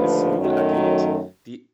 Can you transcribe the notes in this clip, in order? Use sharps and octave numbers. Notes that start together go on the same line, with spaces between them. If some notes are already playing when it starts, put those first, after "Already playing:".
Already playing: D#2 D3 F3 A3 B4
F#2 D#3 F#3 A3